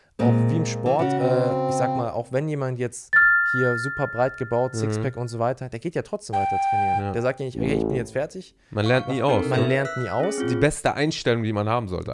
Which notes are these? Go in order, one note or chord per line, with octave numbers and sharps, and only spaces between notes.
A#2 G#3 C4
E3
C#3 F#4 F#5
C4
F6 A6
G5
A1
F5 C#6
C4 D4 D#4 A4 A#4
B4 E5
E6 F#6 B6
C#4 G#4
C4 F4